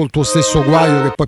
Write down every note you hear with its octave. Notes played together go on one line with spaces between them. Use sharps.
D#4 C5 D#5
A4 A#4 F#5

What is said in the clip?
il tuo stesso guaio, che poi